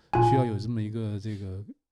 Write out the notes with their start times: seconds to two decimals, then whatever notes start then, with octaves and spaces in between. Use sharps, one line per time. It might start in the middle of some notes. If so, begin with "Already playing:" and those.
0.13 A#2 D4 F4 G#5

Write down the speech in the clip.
需要有这么一个这个